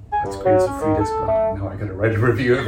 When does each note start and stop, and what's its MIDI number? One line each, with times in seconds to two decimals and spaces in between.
0.13 0.20 80
0.25 0.39 43
0.45 0.64 54
0.67 0.79 61
0.80 0.98 51
0.99 1.23 69
1.28 1.49 57